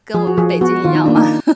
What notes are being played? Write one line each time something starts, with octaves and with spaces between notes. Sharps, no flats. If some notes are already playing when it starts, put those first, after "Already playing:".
F3 G#4
F#4
F3 G#4
B3 F#4
D#3 F4
D#4
A#3 D4
D#4